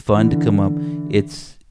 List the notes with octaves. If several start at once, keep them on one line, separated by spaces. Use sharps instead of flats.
D3 E3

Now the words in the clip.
fun to come up. It's